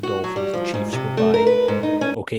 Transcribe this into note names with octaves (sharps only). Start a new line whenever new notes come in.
F#4
F#3
G3
F3
G#2
C3
A3
A#4
B4
G#2
D#4
C#4